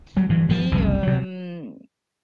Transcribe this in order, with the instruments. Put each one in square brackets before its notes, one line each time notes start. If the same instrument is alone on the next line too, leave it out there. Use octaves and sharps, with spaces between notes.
[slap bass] F#3 G3
G2 E3
G2 F3
F#1 C2 C#3
C3 F#3